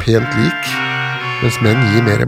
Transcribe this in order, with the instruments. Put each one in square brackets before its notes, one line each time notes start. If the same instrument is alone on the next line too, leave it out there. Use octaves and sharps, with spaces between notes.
[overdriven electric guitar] D3 [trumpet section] E4 A4 C5 F5
[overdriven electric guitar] C3 [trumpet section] G3 A#3 D4 F#4 A#4
[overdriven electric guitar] B2 [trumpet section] F4 A4 C#5
[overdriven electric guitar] C#3 [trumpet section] D4 G4 C5 F5